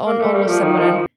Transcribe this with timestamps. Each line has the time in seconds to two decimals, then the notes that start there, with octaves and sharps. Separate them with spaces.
0.07 A#3
0.20 A3
0.34 G3
0.49 F3
0.62 D#3
0.79 F3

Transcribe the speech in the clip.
on ollut semmoinen